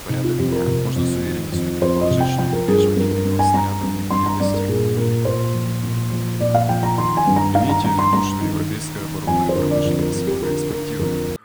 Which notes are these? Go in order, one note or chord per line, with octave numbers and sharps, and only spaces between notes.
C3 D#4
F4
F2 G4
A#4
C3
F2
D#3
F2
F2 C5
D#5
C3
G5
F3 G5
A#4
G2 G#4
G2 A#4
A#4
G2
G#5
G2 A#5
G2
G2 C6
A#5
G2 D5
A#4
A#2 G#4
A#2 A#4
A#2 C5
F3
A#2
F3
A#2 D5
F5
F3 G5
A#5
D#3 C6
G#5
G2
A#5
D#3 F5
A#5
G2 A#5
C6
G2 A#5
D#3
D#3
D#3
F2 G#5
C5
D3 A#4
D5
F2 A#4
A#4
F2 F4
G4
D3 A#4
D3 A#4
F2 A#4